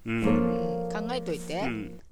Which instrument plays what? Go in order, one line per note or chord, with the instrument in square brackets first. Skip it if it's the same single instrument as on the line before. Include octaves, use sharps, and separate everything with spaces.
[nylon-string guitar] F3 A#3 A4 A#4 C#5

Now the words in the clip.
うんん、考えといて。うん。